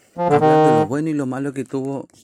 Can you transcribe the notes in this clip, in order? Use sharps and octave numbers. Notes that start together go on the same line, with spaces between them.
F3
D3
D#3